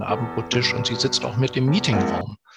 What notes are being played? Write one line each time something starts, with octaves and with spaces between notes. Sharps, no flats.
E2 A4
G2 B2
F1 E2
A#1 F2 A#2 G#3 F#5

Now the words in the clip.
Abendbrottisch und sie sitzt auch mit im Meetingraum.